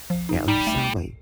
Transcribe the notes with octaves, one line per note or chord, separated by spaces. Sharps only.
F3
D#4
G3 D#4
A3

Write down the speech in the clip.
Mẹ ơi, sao vậy?